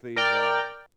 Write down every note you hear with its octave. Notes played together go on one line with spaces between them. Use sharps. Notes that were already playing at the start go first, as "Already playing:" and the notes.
A#4 D5 G5 F6